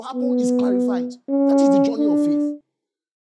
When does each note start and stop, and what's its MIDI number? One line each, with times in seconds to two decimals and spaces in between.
0.15 1.11 59
1.29 1.92 61
1.98 2.51 62